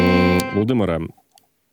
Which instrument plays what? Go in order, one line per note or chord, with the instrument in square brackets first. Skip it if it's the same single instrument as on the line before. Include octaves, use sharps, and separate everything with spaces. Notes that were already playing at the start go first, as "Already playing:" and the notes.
Already playing: [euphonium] B3 [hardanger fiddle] C4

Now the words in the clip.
Володимире.